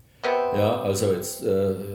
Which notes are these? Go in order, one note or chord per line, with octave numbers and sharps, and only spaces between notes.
C3 B3 C4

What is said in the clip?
Ja, also jetzt äh,